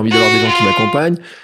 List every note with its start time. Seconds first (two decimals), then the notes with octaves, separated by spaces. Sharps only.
0.10 F#4
0.46 F4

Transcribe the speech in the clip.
envie d'avoir des gens qui m'accompagnent.